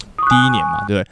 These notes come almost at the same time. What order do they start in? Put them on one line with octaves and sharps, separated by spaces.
D#6 C#6 F#6 G#5